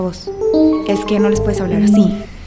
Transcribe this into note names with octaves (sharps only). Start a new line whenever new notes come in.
G4
A4
D#4
C#6
G#4
C6
A4
G#1
G4
G#3
E5